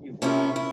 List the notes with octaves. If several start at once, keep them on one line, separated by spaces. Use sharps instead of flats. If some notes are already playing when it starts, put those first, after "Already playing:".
C3 F3 A#3 C#4 E4
E4